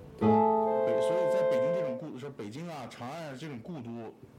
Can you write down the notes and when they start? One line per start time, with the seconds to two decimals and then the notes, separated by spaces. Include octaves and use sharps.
0.22 A3 G#4 A4
0.66 C5